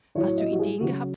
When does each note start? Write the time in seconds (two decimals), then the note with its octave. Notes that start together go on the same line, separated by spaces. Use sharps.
0.15 A2 F#3 C#5
0.37 D#5
0.52 F#4
0.59 G#4
0.81 C#3 F#3 F#4